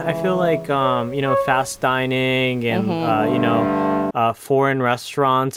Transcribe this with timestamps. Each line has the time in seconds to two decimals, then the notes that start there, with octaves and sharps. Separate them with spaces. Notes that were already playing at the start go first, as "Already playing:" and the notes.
Already playing: C#2 C#3 E3
0.36 E5
0.80 C#5
1.25 C#5
3.02 G2 D3 A3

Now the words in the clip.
I feel like um, you know, fast dining and Mm-hmm. uh, you know, uh, foreign restaurants.